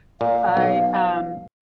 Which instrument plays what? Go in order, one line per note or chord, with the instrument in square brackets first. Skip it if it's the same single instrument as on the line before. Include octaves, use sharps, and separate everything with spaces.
[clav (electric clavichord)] A#2 [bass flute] F5
[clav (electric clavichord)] B1